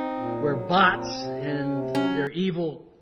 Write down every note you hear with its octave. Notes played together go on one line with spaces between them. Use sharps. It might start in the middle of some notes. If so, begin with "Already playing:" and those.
Already playing: C4 D#4
A#2
F#3
A#2
C4
C3
C#4
C3
F#3 C#4